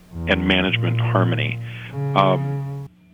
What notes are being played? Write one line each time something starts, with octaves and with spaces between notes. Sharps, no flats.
E2
A#2
C#3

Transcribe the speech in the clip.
and management harmony. Um,